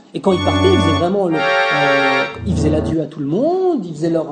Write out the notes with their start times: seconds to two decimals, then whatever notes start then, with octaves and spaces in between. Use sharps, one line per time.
0.27 F#2 D4 C#6
1.31 G4 A4 C#5 F5 G5 A#5
2.34 E2 A2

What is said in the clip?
Et quand il partait, il faisait vraiment le. Euh, il faisait l'adieu à tout le monde, il faisait leur.